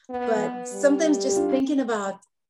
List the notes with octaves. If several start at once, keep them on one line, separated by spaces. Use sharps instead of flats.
B3
G3
G4
D4 F4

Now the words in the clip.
But sometimes just thinking about